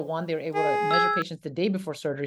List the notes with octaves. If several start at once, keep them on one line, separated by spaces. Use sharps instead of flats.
G#4
E6 G#6